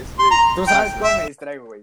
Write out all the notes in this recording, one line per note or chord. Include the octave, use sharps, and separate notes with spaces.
C6
A#5
G5
E5